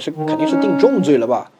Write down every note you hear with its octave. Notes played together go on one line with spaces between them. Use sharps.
D#3
D#4
D#4
C#4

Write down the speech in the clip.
是肯定是定重罪了吧？